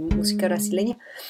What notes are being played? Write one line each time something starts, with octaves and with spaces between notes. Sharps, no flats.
G#3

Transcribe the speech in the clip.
música brasileña